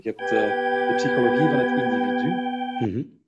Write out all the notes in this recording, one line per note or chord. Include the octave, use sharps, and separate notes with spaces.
B3 G4 B4 G5 G#6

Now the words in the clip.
Je hebt uh, de psychologie van het individu. Mm -hmm.